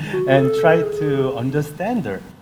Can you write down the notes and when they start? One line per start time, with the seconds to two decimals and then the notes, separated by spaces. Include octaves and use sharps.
0.13 F#4
0.25 F#4
0.37 A4
0.83 G#4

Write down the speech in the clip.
and tried to understand her.